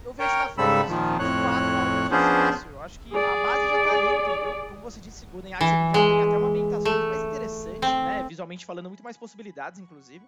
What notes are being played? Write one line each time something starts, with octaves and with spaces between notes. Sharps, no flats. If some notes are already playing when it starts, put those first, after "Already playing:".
A#4 C#5 G5
G#2 C#3 G3 A4 B5 E6
A#2 D#3 F3
F2 A2 C#5 F#6
F3 B3 C#4 D4 G#4 C5
G#4 D5
E3
G#3
A3
C4